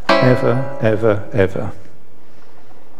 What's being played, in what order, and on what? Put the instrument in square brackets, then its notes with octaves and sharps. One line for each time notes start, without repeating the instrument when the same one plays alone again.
[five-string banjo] G3 C#4 E4 G4 C5